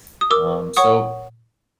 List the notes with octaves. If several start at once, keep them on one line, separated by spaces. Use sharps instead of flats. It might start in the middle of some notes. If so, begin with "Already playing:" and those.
D#6
A#4 D6 E6
C#5 F#5 C#6 D#6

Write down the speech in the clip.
Um, so,